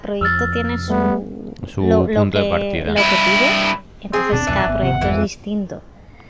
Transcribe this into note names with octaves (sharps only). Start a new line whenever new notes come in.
F2 E6 F6 A6
G3 A3 B3
G2 E4
C4 G#4
D#1 B2 C4 D4
C2 F2 B2 E3
G#1 B3
C3 F#5
F2 E3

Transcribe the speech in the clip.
proyecto tiene su, Su punto de partida. lo que pide, entonces cada proyecto es distinto.